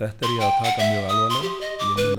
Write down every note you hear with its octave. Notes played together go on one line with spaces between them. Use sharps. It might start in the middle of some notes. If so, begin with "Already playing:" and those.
C6
G5
F#5
E5
D#6
C6
G4
D#5
D6
B4